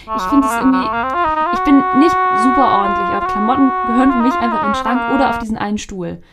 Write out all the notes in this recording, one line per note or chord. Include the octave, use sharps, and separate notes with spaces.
A3
F#3
A3
A3
A#3
F#3
F#3
A3
A#3
C4
F4
D#4
D#4
F4
F#4
F4
F4
F#4
F4
D#4
F4
F4
D#4
C#4
C4
C4
A#3